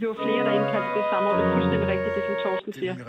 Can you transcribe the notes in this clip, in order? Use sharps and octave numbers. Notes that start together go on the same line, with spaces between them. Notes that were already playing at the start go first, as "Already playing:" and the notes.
C#3 G#3 B3 B4 D#5
C#5 F5
B4 D#5
F2 C#3 F#3 A#4 C#5